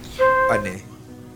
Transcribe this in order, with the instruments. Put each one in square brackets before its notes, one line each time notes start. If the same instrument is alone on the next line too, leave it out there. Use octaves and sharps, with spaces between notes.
[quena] C5